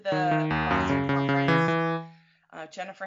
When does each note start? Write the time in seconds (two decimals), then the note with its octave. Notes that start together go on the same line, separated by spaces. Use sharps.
0.12 D#3
0.31 D#3
0.50 D#2
0.71 F#2
0.90 C#3
1.09 C#3
1.29 C#3
1.48 E3
1.68 E3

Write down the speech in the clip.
the Boston conference, uh, Jennifer